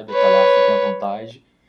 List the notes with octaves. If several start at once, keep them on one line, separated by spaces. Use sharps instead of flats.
B4 C#5